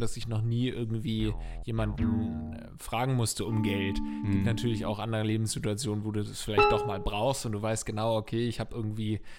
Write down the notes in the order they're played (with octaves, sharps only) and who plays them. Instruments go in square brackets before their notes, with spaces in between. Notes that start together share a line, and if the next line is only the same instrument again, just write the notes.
[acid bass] E1
G1
[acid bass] F2 [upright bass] A#3 E4
[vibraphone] A3 D4
[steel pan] G#4 E6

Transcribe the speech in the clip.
dass ich noch nie irgendwie jemanden äh, fragen musste um Geld. Mhm. Gibt natürlich auch andere Lebenssituationen, wo du das vielleicht doch mal brauchst und du weißt genau, okay, ich habe irgendwie